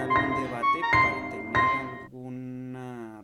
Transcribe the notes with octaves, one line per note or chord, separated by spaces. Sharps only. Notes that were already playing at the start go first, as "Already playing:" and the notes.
Already playing: G#6 A#6
C6
A#6
C6
C#6
A#5
C6 C7
C6 A#6